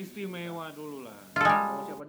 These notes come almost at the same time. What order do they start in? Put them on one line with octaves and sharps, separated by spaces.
F4 A4 G#3 G3